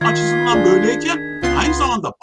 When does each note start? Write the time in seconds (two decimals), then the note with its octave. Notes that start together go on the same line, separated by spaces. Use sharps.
0.01 D#3 F4 G#6 B6
0.51 D4 G#4
1.42 C#2 B3 F4 C6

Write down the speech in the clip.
açısından böyleyken aynı zamanda